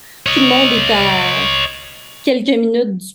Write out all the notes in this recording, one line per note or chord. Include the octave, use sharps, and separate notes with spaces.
C#5 D#5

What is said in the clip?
tout le monde est à quelques minutes